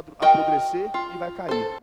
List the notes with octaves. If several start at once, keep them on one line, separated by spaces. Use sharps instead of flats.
F#4 A#4 D#5 G5
F4
A4 C5